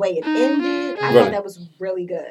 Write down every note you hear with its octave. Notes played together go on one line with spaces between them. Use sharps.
D#4
F4
G#4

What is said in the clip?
way it ended, I Really? thought that was really good.